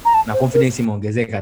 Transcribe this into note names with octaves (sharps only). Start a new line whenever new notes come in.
A#5
A5
C5
A#4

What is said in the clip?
na confidence imeongezeka.